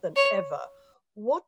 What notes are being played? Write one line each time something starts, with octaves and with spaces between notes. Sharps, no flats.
C#5